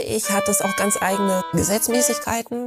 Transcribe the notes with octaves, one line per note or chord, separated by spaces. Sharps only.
D5
G5 C#6
E4 B4
D#4
D4 D5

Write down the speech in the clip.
ich, hat das auch ganz eigene Gesetzmäßigkeiten,